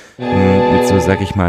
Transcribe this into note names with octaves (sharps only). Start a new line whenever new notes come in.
B2 G#4 D5 A5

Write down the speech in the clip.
mh, mit so, sag ich mal,